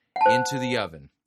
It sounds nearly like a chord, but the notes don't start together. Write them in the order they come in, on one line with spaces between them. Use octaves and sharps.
F#5 A5 C5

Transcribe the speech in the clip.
into the oven,